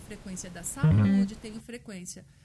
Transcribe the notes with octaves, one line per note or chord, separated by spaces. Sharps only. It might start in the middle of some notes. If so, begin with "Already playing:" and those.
D#3
F#2
G#2
G3